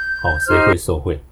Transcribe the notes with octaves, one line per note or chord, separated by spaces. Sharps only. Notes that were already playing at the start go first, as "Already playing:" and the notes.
Already playing: G6
G6
D#4 G4 C5 F6